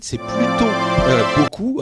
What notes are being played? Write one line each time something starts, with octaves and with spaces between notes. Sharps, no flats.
A2 F3 C4 D5 D6
C5 C6
E5 E6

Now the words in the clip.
C'est plutôt euh, beaucoup.